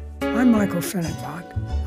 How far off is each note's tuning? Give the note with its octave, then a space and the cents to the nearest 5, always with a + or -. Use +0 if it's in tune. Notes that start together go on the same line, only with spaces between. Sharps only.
C#4 +0 G#4 -5 C#5 +25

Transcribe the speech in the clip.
I'm Michael Fennenbach.